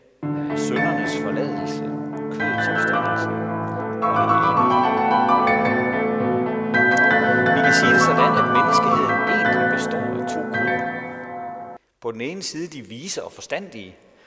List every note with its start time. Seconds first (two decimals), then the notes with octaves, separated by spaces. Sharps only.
0.23 D3
0.50 A3
0.76 D3 A6 C#7
1.05 A3
1.31 D3
1.58 A3
1.86 D3
2.13 A3
2.40 A2 G6 B6
2.53 G6
2.58 F#6 A6
2.67 E3 A3
2.75 E6 G6
2.93 A2 D6 F#6
3.21 E3 A3
3.49 A2
3.76 E3 A3
4.02 A2 C#6 E6
4.16 D6 F#6
4.29 E3 A3 C#6 E6
4.43 B5 D6
4.57 B2 A5 C#6
4.70 G5 B5
4.83 A3 F#5 A5
4.97 F#5 A5
5.11 B2 G5 B5
5.29 B5 D6
5.38 A3
5.47 A6 C#7
5.65 B2 A6 C#7
5.93 A3
6.20 B2
6.46 A3
6.73 B2 G6 B6
6.91 G6 B6
7.01 A3
7.11 F#6 A6
7.28 B2
7.46 F#6 A6
7.55 A3
7.64 G6 B6
7.82 B2 E6 G6
8.00 C#6 E6
8.09 A3
8.18 B5 D6
8.36 B2 D6 F#6
8.55 B5 D6
8.64 A3
8.73 B5 D6
8.91 B2 C#6 E6
9.08 G6 B6
9.19 A3
9.27 G6 B6
9.45 B2 F#6 A6
9.72 A3
9.99 B2
10.27 A3
10.54 B2 G6 B6
10.67 A6 C#7